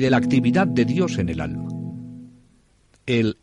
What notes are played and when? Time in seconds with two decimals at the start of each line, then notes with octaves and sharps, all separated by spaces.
0.08 A#2 E3 G#3 B3